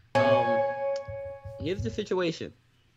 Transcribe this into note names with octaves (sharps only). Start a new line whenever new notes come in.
C#5 G#5